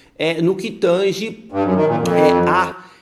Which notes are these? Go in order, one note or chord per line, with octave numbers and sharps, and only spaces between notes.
G2
F#2
D#3
A#2
F2